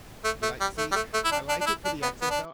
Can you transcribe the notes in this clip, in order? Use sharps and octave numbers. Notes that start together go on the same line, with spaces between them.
A3
A3
G3
A3
G3
A3
A3
E4
D4
D4
D4
E4
D4
B3
B3
D4